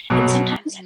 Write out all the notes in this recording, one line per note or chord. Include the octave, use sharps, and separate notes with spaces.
B2 F#3